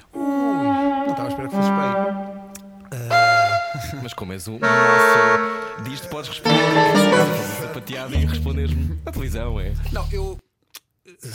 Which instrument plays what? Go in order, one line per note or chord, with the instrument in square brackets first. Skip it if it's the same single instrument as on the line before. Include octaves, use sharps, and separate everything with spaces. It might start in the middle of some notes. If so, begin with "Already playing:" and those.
[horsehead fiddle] C#4
G3
[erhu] F5
[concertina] A3 A4 A#4 C#5
[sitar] D#3 A4 [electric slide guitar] A#3 D4
[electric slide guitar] D5
G#4 D5 A5
[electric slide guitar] G3 D4 [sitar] A#4 D5
[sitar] B2 B4 [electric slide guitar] E3 F#4 C#5
[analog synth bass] D#2
D1